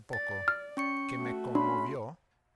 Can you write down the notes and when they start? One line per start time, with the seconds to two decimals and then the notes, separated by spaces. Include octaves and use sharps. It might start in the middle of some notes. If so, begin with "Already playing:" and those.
0.13 D5 A6
0.48 F6
0.77 C#4 C#6 C#7
1.18 A3 F#4
1.55 C#4 D4 B5 C6